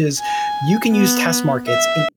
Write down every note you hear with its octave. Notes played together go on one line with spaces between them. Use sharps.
G#5
B3
E5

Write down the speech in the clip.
is you can use test markets in